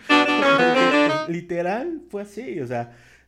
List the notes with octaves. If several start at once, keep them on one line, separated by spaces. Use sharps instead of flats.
B2 D4
B2 D4
E2 C#4
E2 B3
D3 C4
D3 D4
D#4